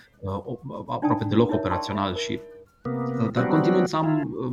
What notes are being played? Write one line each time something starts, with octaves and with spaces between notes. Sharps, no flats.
D4 D#4 D5 G5 A5 D#6
D#4 E4 G#4 A#4 C#5 E5
D5 G5 A5 C6 C#6 E6
E5 B5
A#4
C3 A#3 B3
F#3 G3 B3 C4 D4 F#4
E4 F4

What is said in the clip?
uh, aproape deloc operațional și uh, dar continuând să am